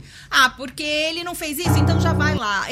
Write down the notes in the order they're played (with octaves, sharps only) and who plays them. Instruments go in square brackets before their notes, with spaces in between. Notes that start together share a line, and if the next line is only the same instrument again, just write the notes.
[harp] B1 F#2 B2 D4 D#4 F6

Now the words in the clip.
Sim. Ah, porque ele não fez isso, então já vai lá.